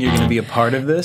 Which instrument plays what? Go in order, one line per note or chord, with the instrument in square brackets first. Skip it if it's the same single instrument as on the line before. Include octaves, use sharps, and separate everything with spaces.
[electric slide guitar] E2